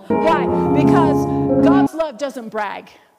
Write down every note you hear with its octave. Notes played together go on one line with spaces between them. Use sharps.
G#3 A#4
F3
F2
C#3
G#3
F2
C#3
C#3
C4
G#3 C#4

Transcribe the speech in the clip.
Why? Because God's love doesn't brag.